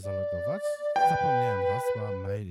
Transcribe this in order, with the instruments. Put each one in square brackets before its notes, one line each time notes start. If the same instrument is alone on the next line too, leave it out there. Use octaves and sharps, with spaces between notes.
[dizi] D5
[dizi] B4 [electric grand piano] G5